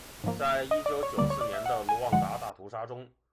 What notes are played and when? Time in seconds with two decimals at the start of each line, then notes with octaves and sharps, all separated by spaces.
0.24 G#2 F3 A#3
0.71 D#5
0.86 D5
1.03 C#5
1.18 D2 D3 G3 A#3 D5
1.30 C#5
1.41 D5
1.53 E5
1.66 F#5
1.89 G#5
2.12 G#1 F#2 D3 F3 G#3 F#5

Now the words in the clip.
在一九九四年的卢旺达大屠杀中，